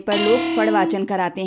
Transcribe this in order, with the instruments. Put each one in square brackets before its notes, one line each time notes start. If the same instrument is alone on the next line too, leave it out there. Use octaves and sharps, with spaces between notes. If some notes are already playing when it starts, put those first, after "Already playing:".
[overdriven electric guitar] E4 F5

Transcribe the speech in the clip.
पर लोग फड़ वाचन कराते